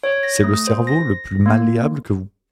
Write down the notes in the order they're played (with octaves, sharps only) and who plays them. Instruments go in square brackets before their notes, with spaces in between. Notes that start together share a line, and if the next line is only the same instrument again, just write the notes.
[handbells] C#5
A#6
A3
C5
A#6
A#3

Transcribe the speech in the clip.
c'est le cerveau le plus malléable que vous